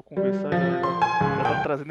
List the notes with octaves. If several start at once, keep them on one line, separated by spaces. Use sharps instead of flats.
G3
F3
C6
G#5
C#2
G5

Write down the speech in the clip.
a conversar? Já, já, já tá trazendo